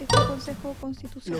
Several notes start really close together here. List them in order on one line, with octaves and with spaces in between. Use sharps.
A#5 B4 D5